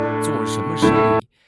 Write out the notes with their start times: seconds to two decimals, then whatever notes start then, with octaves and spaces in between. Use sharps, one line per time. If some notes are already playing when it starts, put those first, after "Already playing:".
Already playing: A2 A3 D4
0.82 A2 A3 E4